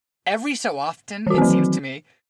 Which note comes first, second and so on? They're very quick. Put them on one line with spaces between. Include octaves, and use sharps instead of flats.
E3 F#4 D#3 C4 F#3